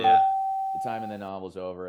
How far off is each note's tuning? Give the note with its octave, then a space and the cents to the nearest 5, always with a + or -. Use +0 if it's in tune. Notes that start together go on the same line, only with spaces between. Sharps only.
G5 -25